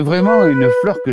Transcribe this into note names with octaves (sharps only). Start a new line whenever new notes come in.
B4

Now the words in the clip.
vraiment une fleur que